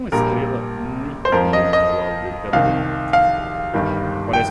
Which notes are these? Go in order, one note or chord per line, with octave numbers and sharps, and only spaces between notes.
A#1 A#2 G3 A#4
C5
F2 F3 A#4
D#5
D#5
C2 C3 D#3 F5
F5
G1 G2 D#3 G3
G5